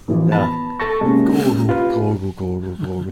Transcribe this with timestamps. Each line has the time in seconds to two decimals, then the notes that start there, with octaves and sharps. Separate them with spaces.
0.08 A1 E3 F3
0.32 B3 A5 B5
0.80 A4 A5 C#6 A#6
1.01 C3 G#3 A#3 C#4
1.69 F4 B4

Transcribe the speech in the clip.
Ja. Grogu, Grogu, Grogu, Grogu.